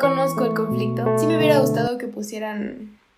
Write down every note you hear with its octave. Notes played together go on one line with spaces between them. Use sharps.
E3 C#6
A3
B2
A3
D3